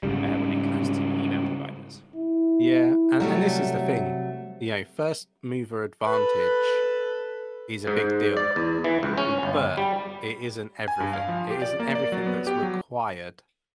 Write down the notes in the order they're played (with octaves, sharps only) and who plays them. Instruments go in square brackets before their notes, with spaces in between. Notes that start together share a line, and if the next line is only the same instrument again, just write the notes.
[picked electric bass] G#2 C#3 G3
[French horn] E4
[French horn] C3 [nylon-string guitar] F#3 G3 A3
[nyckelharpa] A4 B4
[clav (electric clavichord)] G#2
D5
E2
E3
C#2
C#4
G1
G3
[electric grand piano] G#5
G2
F5
F3
G4
D5
A#3
D5
F#3
B3
G4
F#3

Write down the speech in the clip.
uh, when it comes and, to email providers. Yeah, and and this is the thing. You know, first mover advantage is a big deal, but it isn't everything. It isn't everything that's required